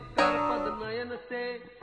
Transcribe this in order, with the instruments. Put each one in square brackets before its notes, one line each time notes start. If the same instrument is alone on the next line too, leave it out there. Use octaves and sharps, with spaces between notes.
[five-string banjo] F#3 C#5 G5 [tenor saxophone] D4 [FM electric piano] A#5 D#6 E6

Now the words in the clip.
कर पद नयन से